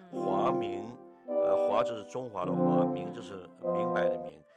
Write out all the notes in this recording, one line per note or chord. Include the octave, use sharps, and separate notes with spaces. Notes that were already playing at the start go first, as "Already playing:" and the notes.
D#3 G3 C4 F4
B3 D#4 G4 D5
D3 F3 C4
F3 B3 F4 C5 D#5